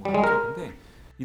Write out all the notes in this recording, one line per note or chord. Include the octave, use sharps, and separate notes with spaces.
G3
G#3
A#4